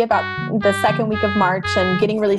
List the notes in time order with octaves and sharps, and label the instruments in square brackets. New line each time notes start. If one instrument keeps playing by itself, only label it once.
[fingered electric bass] G2 [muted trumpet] F#4
[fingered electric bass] D3 F3 A#3
[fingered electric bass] G2 [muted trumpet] G4
[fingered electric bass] D3 F3 A#3
[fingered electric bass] F#2 [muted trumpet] G#4
[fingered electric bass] D3 F3
[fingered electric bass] F#2 [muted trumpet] G#4
[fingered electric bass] D3 F3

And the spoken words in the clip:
about the second week of March and getting really